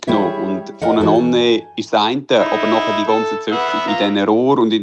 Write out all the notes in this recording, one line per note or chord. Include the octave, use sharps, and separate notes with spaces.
G3 E4 G#4 C#5 E5
A#4 D#5 F#5
E3 D#4 F#4 A4
G#5
D#4 E4
A4
B3 E5 F#5
F4 A#5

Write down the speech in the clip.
genommen. Und voneinander ist das eine, aber nachher die ganzen Zöpfe in diesen Rohr und in